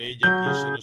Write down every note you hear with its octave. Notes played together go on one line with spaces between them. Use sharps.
F#3 G6
C#3